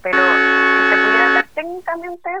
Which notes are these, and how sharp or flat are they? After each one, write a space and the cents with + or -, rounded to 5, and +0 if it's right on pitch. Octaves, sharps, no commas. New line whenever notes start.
C#4 +0 F#4 +0 A4 -35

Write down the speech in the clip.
pero si te pudiera hablar técnicamente